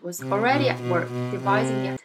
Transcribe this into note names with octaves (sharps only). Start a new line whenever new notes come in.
C3
B2
B2
B2
C3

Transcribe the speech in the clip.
was already at work devising yet